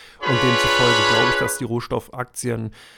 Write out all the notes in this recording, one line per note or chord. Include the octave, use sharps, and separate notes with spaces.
D4 F4 G#4 B4 C#5 B5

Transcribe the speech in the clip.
Und demzufolge glaube ich, dass die Rohstoffaktien